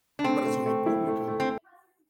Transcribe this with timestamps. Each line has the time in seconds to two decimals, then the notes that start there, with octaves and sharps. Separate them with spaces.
0.19 D4
0.24 A3 C4
0.45 A3
0.66 A3
0.86 E4
1.07 A3
1.28 A3
1.40 C4